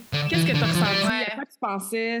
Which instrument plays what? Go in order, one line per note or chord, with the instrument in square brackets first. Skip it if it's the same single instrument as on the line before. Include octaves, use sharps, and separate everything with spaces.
[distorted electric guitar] D3
E3
D3
E3
F3
G3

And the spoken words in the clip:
Qu'est-ce que tu as ressenti? À quoi tu pensais?